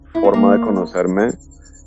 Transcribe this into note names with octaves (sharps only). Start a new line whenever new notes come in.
E4
C4
A#3